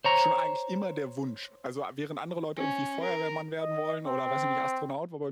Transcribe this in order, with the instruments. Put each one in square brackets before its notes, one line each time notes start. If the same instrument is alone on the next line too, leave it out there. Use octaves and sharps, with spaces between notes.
[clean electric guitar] C5 C#5 A#5
[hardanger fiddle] C#4
A#4
[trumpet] D#5
C4